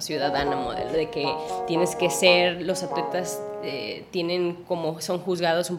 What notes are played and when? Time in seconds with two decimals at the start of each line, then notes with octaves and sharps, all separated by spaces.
0.11 D#4
0.21 F#3 C#4
0.40 A#3
0.47 F#3
0.73 F#3
0.78 G#3
0.98 A#3
1.24 D#3
1.49 F#3
1.75 D#3
2.01 C#3
2.26 A#2
2.71 C#4
2.91 C#3 A#3
3.09 G#3